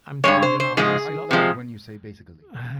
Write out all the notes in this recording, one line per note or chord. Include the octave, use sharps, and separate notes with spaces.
G2 D#3 G#3 C#5
C5
C5
G#2 F3 G#3 G#4
C3 F3 G#3